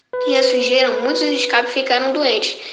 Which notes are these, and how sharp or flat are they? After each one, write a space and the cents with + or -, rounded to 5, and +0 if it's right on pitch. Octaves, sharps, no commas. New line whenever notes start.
B4 +20
B4 -5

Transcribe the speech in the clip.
E a sujeira, muitos escravos ficaram doentes.